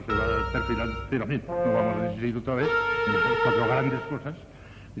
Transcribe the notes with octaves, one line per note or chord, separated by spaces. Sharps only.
B1 F#2 A#4 E6
F3
A4 A#4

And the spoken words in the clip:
se va perfilando. Pero bien, no vamos a insistir otra vez en esas cuatro grandes cosas que